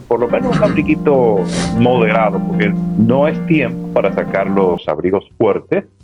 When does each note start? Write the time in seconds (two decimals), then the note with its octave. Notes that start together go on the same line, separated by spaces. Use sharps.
0.19 A#3 D4
0.29 G3 C4
0.40 G3
0.49 F3
0.59 F3 A#3
1.37 A#3 D4
1.56 G3 C4
1.75 A#3 D4
1.94 F3 A#3
2.33 G3
2.52 F3 A#3
3.30 A#3 D4
4.08 G3 C4
4.27 F3 A#3
4.47 G3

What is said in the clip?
por lo menos un abriguito moderado, porque no es tiempo para sacar los abrigos fuertes.